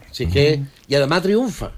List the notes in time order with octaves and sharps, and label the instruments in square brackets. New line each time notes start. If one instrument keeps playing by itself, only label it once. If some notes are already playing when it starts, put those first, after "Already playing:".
[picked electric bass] E2
F#2
C#3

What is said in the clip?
Es que, y además triunfa.